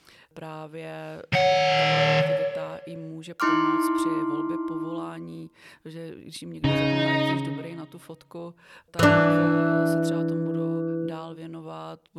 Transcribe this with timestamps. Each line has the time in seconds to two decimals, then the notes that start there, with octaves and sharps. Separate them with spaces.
1.33 D#3 C#5 F#5
3.40 D#4 E4 C6 D6 F6
6.64 C#3 D#4
8.99 E3 D4